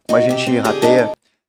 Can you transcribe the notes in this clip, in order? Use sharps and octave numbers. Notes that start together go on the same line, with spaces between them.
D#4 F#4
C3 G4
C4
D3 G4 G#4 G#5
D4 D#4 G#4 A#4
A4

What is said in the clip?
Como a gente rateia.